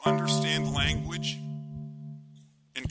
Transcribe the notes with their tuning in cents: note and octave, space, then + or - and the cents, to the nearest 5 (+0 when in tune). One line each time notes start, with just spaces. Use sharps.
D3 +10 A3 +0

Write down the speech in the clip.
understand language and